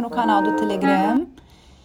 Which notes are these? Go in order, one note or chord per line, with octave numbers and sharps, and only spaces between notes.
D#3 F#3
F2 D#4
D#3 F#3
F2
D#3 F#3
F2 C#4
D#3 F#3 D#4